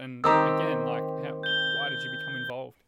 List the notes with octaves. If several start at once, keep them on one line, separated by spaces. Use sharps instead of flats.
D#3 C4 G4 A#5 D#6 E6
G6 G7